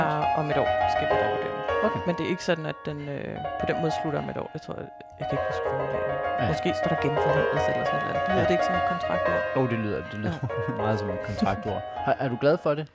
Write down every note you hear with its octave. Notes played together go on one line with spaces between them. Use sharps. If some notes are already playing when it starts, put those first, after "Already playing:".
Already playing: C#5 F5
F5 G#5
D#5 F#5
D#5 F#5
F5 G#5
D#5 F#5
G#4 C5
A#4 C#5
F#5
C#5 F5
D#5 F#5
D#5 F#5
F5 G#5
D#5 F#5
C#5
C5 D#5
A#4 C#5
G#4 C5
G#4 C5
C5 D#5
C#5 F5
C#5 F5
D#5 F#5
D#5 F#5
C#5 F5
A#4
G#4 C5
C5
A#4 C#5
D#5 F#5
C#5 F5
C#5 F5
D#5 F#5
D#5 F#5
C#5 F5
C#5 F5
D#5
C#5
C5 D#5
A#4 C#5
G#4 C5
C5 D#5
C#5 F5
D#5 F#5
F5 G#5